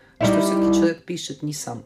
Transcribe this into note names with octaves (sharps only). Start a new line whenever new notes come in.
G3 D#4 E4